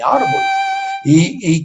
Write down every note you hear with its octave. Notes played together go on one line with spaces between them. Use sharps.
G5